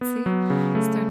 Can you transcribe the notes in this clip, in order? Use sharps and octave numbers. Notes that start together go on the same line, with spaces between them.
B3
F#3
C#3
A3